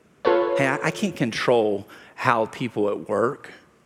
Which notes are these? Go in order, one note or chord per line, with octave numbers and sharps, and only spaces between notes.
F4 A4 B4 C#5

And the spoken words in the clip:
Hey, I, can't control how people at work,